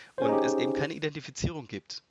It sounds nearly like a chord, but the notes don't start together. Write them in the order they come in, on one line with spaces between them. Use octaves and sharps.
C5 C#4 G#4 D#4 G4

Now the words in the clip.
und es eben keine Identifizierung gibt.